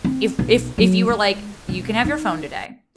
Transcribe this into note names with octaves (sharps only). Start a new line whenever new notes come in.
C4
B1
F#3
G#3
E1
D#4